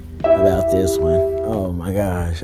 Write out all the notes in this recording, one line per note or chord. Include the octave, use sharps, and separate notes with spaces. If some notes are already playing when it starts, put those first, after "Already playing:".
E4 G4 E5